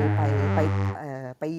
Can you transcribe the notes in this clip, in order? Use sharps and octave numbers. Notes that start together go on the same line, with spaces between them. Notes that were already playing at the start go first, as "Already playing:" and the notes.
Already playing: G#2
G2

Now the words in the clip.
ไปไปไป